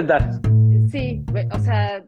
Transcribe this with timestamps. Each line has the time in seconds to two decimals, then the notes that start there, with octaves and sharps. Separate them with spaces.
0.19 A#2 F#3
0.44 A2
0.98 D2
1.28 A#2
1.54 G#2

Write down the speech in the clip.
intentar. Sí, o sea,